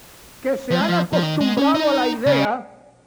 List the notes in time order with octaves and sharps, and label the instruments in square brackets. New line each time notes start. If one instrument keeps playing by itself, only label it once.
[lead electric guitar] F3
G#3
F3
F3
D#3
G#3
C#4
D#4
C#3